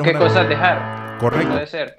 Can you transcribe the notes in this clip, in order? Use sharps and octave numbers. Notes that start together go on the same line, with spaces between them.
A1 A2 A4
D2 C3 D#3 A#4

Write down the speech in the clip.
O qué cosas dejar. Correcto. Puede ser.